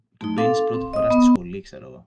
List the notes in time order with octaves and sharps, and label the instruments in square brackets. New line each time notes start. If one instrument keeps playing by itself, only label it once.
[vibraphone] A3 D#4
C4 A4 F5 D6
C4
D#5 D#6
B3